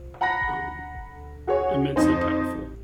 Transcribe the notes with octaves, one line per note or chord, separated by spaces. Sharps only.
F#5 A#5 B5 F#6 A#6
F#4 G#4 C#5
F2 D#4 C5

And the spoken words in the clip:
um, immensely powerful.